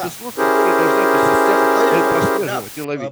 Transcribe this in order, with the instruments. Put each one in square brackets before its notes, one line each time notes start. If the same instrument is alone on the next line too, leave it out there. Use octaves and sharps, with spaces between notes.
[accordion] C#4 E4 G4 G#4 A#4 C5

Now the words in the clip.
спецслужб, которые должны эту систему э, Федорович, прослеживать да, и ловить.